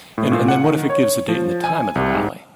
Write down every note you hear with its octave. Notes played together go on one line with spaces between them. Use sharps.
A2
A#2
F#5
D#3
C#5
F3
G#5
C2
G#2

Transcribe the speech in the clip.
And, and then what if it gives the date and the time of the rally?